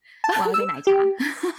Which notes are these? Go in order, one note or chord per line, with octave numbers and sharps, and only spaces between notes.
A5
E6
G4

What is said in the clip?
我要一杯奶茶。